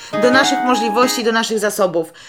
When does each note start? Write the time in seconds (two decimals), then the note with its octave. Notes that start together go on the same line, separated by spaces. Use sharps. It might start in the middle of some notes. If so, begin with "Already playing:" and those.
Already playing: A#4
0.13 D#4 G#4 D#5
0.23 C#4 F#4
0.33 D#4 G#4
0.43 D#4 G#4 F#5
0.73 G#5
1.02 D#4 G#4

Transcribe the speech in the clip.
do naszych możliwości, do naszych zasobów.